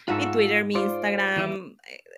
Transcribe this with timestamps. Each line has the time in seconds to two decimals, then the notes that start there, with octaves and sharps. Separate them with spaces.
0.08 G#2 F4 F#4 A4 E5 F#5
0.75 F4 C5 D5
1.36 D#2 E3 E4